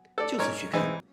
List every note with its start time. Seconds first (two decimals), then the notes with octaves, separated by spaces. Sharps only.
0.18 A4 D5
0.38 G#2 A#4 C#5
0.73 E3 G#3 C4 D#4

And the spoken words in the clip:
就此去看，